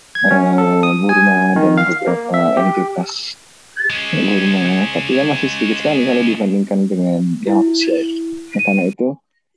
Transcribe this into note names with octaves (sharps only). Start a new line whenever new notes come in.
G#6
C#4
A4
D#6
G#5
D#3
F5
A#3
E5
G4
G#3 C#4
E4
D#7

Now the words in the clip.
Uh, Burma dan beberapa entitas Burma. Tapi kan masih sedikit sekali kalau dibandingkan dengan yang Rusia ya, karena itu